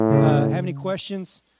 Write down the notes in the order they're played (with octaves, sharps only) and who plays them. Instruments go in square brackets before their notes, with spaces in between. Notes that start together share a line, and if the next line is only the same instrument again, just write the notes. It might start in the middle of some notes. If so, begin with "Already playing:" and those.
Already playing: [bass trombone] A2
[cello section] C#3